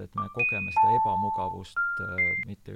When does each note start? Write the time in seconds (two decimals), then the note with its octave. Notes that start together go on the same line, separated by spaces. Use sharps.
0.18 D6
0.39 D#7
0.77 A5
1.76 F6
2.18 C7